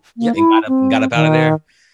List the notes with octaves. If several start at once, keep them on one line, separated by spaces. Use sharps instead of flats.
A#3
E4
C4
D#3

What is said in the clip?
Yep. and got up and got up out of there.